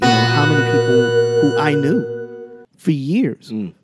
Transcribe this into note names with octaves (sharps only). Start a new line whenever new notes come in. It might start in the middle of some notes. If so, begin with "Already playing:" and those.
A#2 B3 F#4 A#4 F#6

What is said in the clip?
You know, how many people who I knew for years Mm.